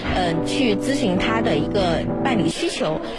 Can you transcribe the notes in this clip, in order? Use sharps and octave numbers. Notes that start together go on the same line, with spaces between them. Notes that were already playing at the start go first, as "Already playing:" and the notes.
Already playing: B2 G3 B3 D4
B2 G3 B3 D4
B1 A2 E3 G3 B3
B1 A2 E3 G3 B3